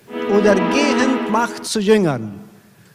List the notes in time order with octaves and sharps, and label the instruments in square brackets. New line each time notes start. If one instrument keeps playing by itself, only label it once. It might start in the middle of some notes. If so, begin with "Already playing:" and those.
[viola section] A#3 B3 D#4 E4 G#4